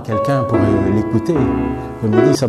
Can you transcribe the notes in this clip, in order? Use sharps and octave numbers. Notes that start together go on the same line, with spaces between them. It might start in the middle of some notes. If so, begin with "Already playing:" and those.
C#5
C#2 B2 E4
C#2 B2
F#4
C#3 E4